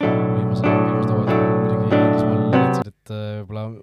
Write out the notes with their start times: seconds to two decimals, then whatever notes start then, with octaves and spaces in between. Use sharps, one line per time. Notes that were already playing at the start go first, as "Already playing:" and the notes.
0.01 B1 A2 F#3 A3 D4
0.64 B1 A2 F#3 A3 D4
1.27 B1 A2 F#3 A3 D4
1.90 B1 A2 F#3 A3 D4
2.53 C3 F#3 B3